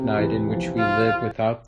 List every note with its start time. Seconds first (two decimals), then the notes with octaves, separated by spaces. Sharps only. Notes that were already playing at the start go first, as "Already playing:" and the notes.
Already playing: C3
0.17 E3
0.48 F3
0.79 F4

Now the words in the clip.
night in which we live without